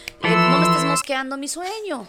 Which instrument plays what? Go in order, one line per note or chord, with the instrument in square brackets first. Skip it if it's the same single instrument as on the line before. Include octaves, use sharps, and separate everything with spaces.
[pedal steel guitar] E3 E4 A4 [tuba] F3 [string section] C6 E6